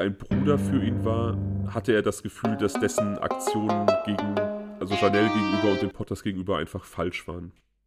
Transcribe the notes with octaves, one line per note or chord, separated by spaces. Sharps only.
D2 G2 G3
C#3
B3
D#5
C4
G#4
F3
E5
D4
G#3
G#3 F4
D#4 G4
E4
C3